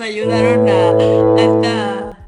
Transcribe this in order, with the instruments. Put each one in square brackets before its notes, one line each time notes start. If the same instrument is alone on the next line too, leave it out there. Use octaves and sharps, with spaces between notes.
[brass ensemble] A2 B4